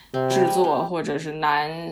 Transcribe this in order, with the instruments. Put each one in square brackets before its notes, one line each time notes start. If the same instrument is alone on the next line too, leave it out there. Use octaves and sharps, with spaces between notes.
[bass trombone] C3 [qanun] C4
[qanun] G3
G#3
G3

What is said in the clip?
制作或者是难